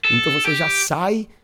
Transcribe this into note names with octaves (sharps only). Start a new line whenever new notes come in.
A4
G4